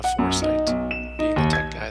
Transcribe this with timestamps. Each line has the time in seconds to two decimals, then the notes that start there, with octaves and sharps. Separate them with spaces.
0.04 F#5
0.19 F#2
0.42 D#4
0.67 B1
0.91 E7
1.19 D#4
1.36 D#2
1.53 G#6